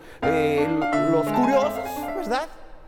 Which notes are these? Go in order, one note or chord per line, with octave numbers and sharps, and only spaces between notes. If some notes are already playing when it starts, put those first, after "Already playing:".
F2 F5
D4
F5
D3 E5
G#3
A5
G#5
F5
F2 E5
F5
G#5
D4
F5
E5